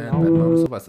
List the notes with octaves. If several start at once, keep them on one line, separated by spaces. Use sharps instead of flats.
E3
E3